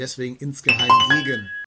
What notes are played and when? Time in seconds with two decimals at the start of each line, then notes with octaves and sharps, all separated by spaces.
0.69 E7
0.79 F#7
0.90 C6
1.00 F#7
1.10 G#6